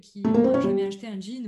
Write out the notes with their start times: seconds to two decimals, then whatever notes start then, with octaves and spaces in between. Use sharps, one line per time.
0.25 A3
0.34 A#3
0.44 C4
0.54 C#4
0.64 G3